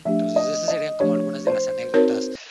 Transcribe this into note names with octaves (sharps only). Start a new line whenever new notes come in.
F3 A3 D4 G4 E5
D#5
D#5
F3 A3 D4 G4 C#5
C5
C4 D#4 F#4 A#4 C#5